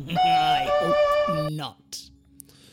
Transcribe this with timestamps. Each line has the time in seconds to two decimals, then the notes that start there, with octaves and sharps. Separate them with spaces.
0.16 F#5
0.67 D5